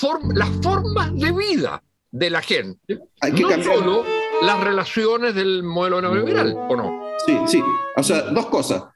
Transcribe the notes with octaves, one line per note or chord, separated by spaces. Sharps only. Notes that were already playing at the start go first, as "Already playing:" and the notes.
F#1 F#2 D3 A#3
C4
D#4
A4
D#4
A2
A2
B3
G#4
D#5
E4
C#5
G#2
G#2